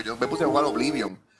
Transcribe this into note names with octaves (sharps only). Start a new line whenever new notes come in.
G#4
A#4
D#4
F5